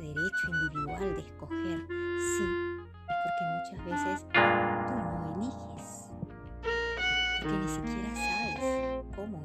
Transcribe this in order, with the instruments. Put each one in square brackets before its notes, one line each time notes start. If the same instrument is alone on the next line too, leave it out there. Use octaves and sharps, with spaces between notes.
[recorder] F#6
F#6
F#6
E6
F#5
G4
[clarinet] E4
F4
F5
D4
[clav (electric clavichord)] G2 A#2 G#3 A#3 D4 F4
[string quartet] A#4
F#5
D#3
A#3
G#5
C4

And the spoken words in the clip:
derecho individual de escoger, sí, porque muchas veces tú no eliges, porque ni siquiera sabes cómo